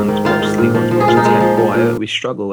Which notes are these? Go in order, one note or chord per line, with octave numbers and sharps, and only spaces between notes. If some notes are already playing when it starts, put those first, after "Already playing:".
Already playing: G#2
D#3
D#3 F4
G#2
A#2
F3
F3
G#4
A#2 F4
D#4
A#2 G#3
F3
F3
A#2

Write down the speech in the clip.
And obviously, once Morison's kept quiet, we struggle.